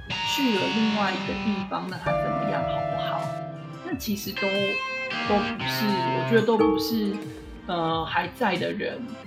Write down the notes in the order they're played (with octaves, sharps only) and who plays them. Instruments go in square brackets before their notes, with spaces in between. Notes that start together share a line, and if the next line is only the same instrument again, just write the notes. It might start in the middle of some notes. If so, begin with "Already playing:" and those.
[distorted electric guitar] G3 A#5
[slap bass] D3 E3 [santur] D5 [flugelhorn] E5 [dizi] F5
[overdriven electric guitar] C5
A#3 G4
C3
[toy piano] D#4 A4 A#4 G#5 C#6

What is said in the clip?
去了另外一个地方，那他怎么样好不好？那其实都都不是，我觉得都不是，呃，还在的人